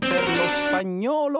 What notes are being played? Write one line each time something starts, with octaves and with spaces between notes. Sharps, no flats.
C4
C5
A#4
F#4
D4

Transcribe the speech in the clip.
per lo spagnolo